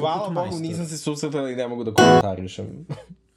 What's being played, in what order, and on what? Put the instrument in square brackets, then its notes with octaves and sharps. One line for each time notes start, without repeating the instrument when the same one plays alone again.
[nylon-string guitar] E2 E3 [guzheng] F#4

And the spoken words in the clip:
Hvala Put Bogu, nisam se susretala i ne mogu da komentarišem.